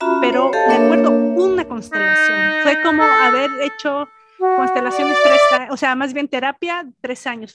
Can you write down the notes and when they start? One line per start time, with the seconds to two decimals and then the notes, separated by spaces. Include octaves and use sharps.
0.01 C#4 F4 F#4 E5 A#5 B5
0.30 C5 C#5
0.53 G4 A4 D#5 F5 A5
0.68 A#3 D4 A#4 C#5 E5
1.93 D#4
3.00 A4
4.40 F#4
4.89 D5
5.22 E5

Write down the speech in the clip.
pero me acuerdo una constelación. Fue como haber hecho constelaciones tres, o sea, más bien terapia tres años.